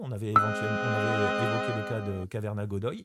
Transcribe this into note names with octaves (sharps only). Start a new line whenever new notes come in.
G#3 C4 D#5 E6 F#6